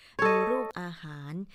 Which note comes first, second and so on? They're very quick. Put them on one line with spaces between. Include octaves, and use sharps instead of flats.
C#5 A4 D#5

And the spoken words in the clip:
มีรูปอาหาร